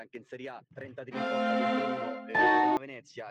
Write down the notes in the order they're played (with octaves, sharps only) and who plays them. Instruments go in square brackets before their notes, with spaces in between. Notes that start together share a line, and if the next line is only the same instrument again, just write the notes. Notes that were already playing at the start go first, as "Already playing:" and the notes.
[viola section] A3 C4 F5
[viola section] D#4 F#4 [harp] A5